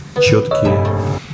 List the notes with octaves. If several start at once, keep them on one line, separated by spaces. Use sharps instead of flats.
B3 B4
B4 C#5 D#5 E6
F1 A#1 G2 E5 B5
A3